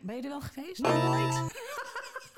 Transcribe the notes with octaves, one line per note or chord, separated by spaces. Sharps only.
C3 E3 A#3 D#4 E4 A5 A#5